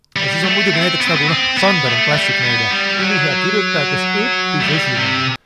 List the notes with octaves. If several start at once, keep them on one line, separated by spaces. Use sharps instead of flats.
G3
A3
C4
B3
C4
B3
C4
B3
A3
G3
B3
G3
F#3
A3
G3
C3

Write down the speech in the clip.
ja, siis on muidugi näiteks nagu noh, Sander on klassik näide, ülihea kirjutaja, kes õppis esinema.